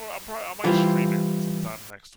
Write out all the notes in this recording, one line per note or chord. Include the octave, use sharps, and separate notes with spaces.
E3 G3 C4 F4 G4